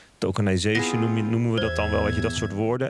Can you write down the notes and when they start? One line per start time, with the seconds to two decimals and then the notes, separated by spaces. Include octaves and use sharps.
0.75 B3 C4 E4 F4 G#4 A#6
1.58 E2 C5 E5 G#6